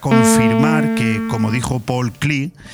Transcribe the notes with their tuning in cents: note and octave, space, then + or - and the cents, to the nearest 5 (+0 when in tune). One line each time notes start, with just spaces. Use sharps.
A3 +35